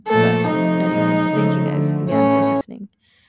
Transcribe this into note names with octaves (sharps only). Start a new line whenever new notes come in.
A#2 F3 A3 A4
C3 F3 A3 D#4
A#2 F3 G#3
C#3 F3 A3
D3 F3 A3
A2 E3 A3 C#4